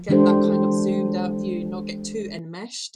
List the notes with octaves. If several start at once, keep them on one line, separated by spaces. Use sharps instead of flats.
E3 G#3 D4 G4 A4 C5